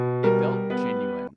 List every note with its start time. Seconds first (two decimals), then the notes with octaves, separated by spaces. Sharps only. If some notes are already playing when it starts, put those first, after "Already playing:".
Already playing: B2
0.24 G3 A#4
0.70 B3 B4